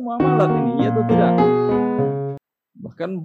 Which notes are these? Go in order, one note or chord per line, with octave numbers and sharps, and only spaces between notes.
D#3 F#4
A#3
A#2
F3 A#3
B2 G#4
G#3 B3
C#3